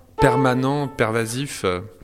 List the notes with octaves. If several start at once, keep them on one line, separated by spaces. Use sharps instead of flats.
A4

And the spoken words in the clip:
permanent, pervasif euh?